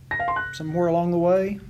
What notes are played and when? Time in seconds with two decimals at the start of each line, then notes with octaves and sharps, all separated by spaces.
0.11 A#6
0.19 F5
0.28 C6
0.36 F#6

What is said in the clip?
somewhere along the way?